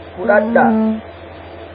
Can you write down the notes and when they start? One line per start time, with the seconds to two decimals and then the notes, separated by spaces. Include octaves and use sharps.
0.24 A#3
0.35 A3
0.48 A#3
0.63 A#3
0.70 A3